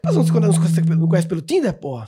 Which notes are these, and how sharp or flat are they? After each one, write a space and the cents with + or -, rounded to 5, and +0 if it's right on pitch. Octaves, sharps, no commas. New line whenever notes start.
E3 -20